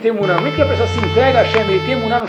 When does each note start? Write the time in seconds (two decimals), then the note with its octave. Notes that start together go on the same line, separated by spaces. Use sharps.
0.21 D#3 A4
0.58 F#2
0.94 D#3
1.30 D#3
1.67 D#3